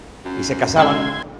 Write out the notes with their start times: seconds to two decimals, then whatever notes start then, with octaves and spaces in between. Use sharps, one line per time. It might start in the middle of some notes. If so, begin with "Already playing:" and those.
0.25 F#2
0.76 F#2 C#3 G#3 C6 E6 F#6 G#6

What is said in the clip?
y se casaban,